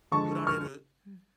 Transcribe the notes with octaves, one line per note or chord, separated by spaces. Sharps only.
D3 F3 G#3 A5 C#6
C#6 F6